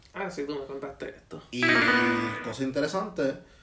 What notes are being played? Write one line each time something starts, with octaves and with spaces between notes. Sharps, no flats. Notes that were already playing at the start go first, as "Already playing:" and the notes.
E4
D#4
A#3
D4
B3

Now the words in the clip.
Ah, sí, tú me contaste esto. Y cosa interesante,